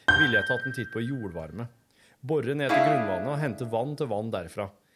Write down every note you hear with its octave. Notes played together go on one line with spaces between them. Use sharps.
G6
A3 D4 E4 G#4 E5 F5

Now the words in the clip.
ville jeg tatt en titt på jordvarme. Bore ned til grunnvannet og hente vann til vann derfra.